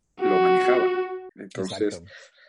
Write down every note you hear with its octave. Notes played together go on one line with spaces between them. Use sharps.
F#4